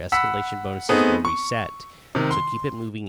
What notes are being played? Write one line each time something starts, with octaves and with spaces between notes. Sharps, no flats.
F#5 B5 E6 B6
A3 B3 C4 D#4 G#4
C#6
C3 D#3
C6